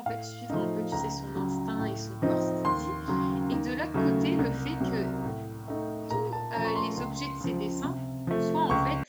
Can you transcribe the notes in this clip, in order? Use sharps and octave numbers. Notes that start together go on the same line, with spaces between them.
A2 F5
F3 A3 D#4
C#2 A#5
C#3 F#3
A2
F3 C4 D#4
D#2 C6
C#3 F#3
D#2
C#3 F#3 A3
C2
C3 F#3
A2
A3 D#4
A#2 A#5
A5
F3 A3 C#4 A#5
C#6
C6
C#2
C#3 F3
C3
F3 A3
C#2 C#6